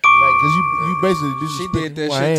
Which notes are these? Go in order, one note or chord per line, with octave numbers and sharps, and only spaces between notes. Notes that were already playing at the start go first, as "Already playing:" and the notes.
C#6 D6 D7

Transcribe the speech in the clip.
like because you you basically disrespect She did that who I shit am.